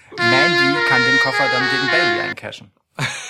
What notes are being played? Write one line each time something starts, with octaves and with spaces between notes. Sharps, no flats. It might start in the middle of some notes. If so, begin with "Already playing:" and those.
F4
A#4
G#4
F#4
F4